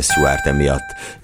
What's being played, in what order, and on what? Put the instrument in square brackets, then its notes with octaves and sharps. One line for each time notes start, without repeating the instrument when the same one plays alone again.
[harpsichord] G5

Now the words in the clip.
Stuart emiatt